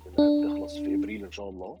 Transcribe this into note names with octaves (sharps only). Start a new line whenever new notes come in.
D4